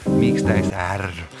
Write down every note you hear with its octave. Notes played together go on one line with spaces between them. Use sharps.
F2 D3 G3 C4 D#4
F#2